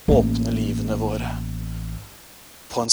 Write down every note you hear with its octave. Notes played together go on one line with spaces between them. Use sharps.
A1 A#3